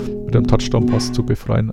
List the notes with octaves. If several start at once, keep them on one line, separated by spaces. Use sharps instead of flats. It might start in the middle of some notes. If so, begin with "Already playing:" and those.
Already playing: B2 G#3
B2
B2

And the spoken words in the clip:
mit einem Touchdown-Pass zu befreien.